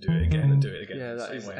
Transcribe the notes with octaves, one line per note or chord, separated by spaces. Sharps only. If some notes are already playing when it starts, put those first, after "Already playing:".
E3
E2
D#3
C#3